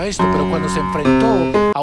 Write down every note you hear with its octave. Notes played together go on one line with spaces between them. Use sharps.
F#2
C3
G#3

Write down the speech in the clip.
a esto, pero cuando se enfrentó a